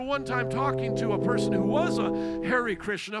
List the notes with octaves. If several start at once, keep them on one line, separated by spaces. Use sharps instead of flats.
C3
E3 G#3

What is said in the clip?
one time talking to a person who was a Hare Krishna